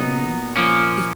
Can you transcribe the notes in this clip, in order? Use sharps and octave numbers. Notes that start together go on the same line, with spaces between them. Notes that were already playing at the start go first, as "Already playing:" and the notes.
Already playing: A#2 F#3 B3 D#4
A#2 F3 A#3 C#4